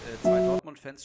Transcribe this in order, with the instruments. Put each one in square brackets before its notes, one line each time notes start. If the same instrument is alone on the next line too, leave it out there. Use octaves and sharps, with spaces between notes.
[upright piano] F#3 E5